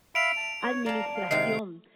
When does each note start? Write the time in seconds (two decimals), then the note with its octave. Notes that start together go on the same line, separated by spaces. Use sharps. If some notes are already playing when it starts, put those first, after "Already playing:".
0.15 E5 F5 B5 D7 F7
0.37 A5
0.63 C#5
0.86 D5 F5 A5 A#5
1.15 F5
1.31 C3 D#3 G#3 C7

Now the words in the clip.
administración